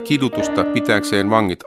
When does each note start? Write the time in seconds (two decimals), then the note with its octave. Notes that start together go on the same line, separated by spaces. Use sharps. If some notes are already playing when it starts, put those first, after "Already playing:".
Already playing: A#3
0.33 D#4
0.39 D4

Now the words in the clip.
kidutusta pitääkseen vangit